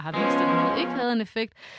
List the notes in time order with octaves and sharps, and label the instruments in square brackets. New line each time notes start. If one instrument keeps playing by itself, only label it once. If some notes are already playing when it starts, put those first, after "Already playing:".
[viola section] F3 B3 C#4 [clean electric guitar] G#3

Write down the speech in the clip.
har vist, at noget ikke havde en effekt,